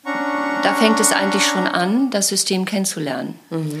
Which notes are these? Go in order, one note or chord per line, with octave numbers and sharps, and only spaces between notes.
C#4 D4 F#5 A#5 C#6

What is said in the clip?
da fängt es eigentlich schon an, das System kennenzulernen.